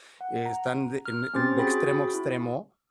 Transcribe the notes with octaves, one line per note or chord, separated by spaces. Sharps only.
F#5
A#5
F6
C4 C#4 G4 C5 C6 A6
F#4 G#4 G5 B5 A6
E4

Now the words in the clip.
eh, están de extremo a extremo,